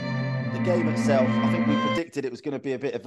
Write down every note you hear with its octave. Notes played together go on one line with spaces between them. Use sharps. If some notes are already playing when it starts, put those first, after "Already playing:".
Already playing: C3 F3 A#3 D5
A#2 A3 C4
C5
C5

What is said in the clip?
The game itself, I think we predicted it was going to be a bit of